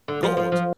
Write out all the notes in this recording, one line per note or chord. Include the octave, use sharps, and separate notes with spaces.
D3
F3
F3
F3